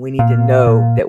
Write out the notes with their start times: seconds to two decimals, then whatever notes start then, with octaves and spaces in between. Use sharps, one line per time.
0.19 A#2 F5
0.67 A#2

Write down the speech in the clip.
we need to know that